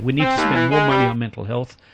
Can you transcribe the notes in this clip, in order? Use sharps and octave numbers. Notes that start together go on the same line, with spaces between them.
C4
D#2
E3
G#3
G3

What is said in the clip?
We need to spend more money on mental health